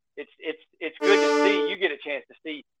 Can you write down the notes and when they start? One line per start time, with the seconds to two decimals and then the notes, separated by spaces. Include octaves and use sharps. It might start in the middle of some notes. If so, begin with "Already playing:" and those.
1.02 D4 A4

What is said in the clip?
it's it's it's good to see. You get a chance to see